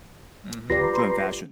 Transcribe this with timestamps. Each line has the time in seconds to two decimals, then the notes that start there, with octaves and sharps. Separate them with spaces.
0.70 F4 G4 B4 D5 A#5 C6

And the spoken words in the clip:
嗯哼，就很 fashion。